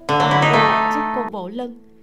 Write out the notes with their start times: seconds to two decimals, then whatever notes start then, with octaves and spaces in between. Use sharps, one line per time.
0.09 D3
0.20 F#3
0.31 E4
0.42 D#4
0.53 A3